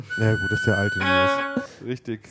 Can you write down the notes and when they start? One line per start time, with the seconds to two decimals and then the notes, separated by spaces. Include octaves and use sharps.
0.10 F#6
0.99 C#4 C#5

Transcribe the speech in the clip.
Na ja, gut, das ist ja alte News. richtig.